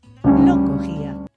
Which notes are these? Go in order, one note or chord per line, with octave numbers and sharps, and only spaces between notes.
D2 C#3 G3 C#4